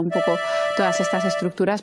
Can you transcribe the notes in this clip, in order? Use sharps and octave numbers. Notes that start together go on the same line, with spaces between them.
D5 E5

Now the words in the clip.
un poco todas estas estas estructuras